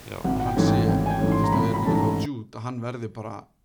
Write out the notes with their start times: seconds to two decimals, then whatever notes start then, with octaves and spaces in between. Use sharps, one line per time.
0.24 G#1 F#5
0.40 F#5
0.46 G5
0.56 G#2 E3 A3 C#4
0.68 G5
0.88 G#1 G5
1.06 G#5
1.10 G5
1.20 G#2 E3 A3 C#4
1.32 C6
1.44 A#5
1.52 G#1 B5
1.74 B5
1.84 G#2 E3 A3 C#4 A5
1.95 A#5